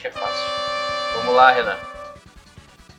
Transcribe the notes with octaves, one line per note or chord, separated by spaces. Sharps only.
C4 C#5 D5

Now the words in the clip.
que é fácil. Vamos lá, Renan.